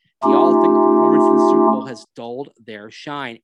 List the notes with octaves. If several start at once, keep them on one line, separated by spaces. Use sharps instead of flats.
A3 C#4 D#4 F4 G4